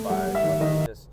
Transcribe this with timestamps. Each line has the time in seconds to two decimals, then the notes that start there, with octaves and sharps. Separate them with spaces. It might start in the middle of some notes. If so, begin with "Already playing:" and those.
Already playing: A3
0.10 G3 F#5
0.27 G3
0.35 E5
0.43 D#3
0.60 D#3 D#5